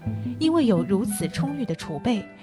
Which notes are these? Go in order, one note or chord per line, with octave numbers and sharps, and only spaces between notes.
G#2 A3
B3
C#4
B3
B3
G#3
G#3
F#3
E3